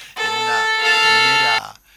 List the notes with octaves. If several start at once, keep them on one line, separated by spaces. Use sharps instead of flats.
A4
A4 F5